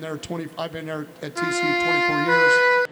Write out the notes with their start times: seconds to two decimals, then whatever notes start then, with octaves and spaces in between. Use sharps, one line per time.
1.37 F4
2.28 B4